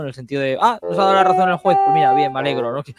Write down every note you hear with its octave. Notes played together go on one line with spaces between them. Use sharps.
F2
F#4
G4
A#2